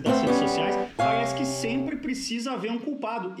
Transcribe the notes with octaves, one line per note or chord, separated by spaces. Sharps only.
A3 B3 C4 C5 G5
G3 B3 C#4
C3 C#5 F5 G#5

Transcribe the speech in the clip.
das redes sociais, parece que sempre precisa haver um culpado.